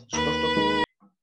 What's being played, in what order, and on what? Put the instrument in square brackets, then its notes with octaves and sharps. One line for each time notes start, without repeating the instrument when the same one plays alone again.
[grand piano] D#2 [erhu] B4
[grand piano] D#3 G#3